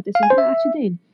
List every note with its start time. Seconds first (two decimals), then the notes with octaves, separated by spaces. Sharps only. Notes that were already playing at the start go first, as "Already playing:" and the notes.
0.15 F5
0.23 G#5
0.30 C5
0.38 E5